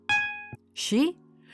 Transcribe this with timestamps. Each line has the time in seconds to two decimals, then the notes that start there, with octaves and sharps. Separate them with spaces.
0.09 G#5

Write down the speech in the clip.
Și?